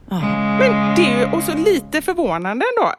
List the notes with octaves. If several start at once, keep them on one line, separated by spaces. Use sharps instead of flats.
C#3 G#3